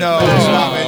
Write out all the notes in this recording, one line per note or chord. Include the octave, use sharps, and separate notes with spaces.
F3
D#3
C3
G#3